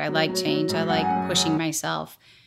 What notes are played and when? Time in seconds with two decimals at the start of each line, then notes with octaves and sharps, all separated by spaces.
0.09 F#3
0.29 F#3
0.48 F#3
0.69 G#2
0.89 F#2 F#5
0.97 G#5
1.05 F#2 F#5
1.30 C#3